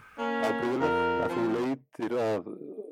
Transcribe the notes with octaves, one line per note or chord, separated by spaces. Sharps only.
A#3 C#4
F2 A#4
F3 C4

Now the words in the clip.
afbreyðileg að þú leitir að